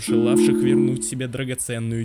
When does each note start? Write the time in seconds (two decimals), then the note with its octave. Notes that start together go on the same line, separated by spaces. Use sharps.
0.07 A3 D#4 F4